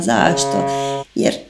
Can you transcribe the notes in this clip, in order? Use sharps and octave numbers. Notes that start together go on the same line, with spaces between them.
C#3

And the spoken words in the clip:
Zašto? Jer